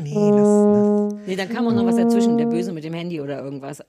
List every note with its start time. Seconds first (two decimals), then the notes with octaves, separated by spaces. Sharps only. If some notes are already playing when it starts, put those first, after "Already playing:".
0.13 G#3
1.48 A#3